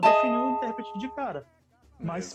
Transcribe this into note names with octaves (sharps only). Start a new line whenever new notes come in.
G#4 D#5 E5 A5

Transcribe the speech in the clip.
definir o intérprete de cara. Mas